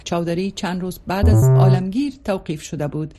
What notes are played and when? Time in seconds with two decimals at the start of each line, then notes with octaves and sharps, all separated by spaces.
1.23 E2
1.32 A2
1.42 C3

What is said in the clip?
چودری چند روز بعد از عالمگیر توقیف شده بود.